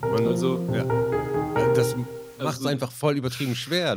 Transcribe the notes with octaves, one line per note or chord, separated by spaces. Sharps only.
C3 A#4
F3
F3
C3
C3 A#4
D#3 G#4
D#3 G#4
C3 A#4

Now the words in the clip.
Man, Also, ja. Weil das macht es also einfach voll übertrieben schwer.